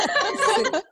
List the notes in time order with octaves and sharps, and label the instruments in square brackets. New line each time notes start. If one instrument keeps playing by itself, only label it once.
[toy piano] F5
[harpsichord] D5
[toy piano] G4
[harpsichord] C#5
D5
[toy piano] G4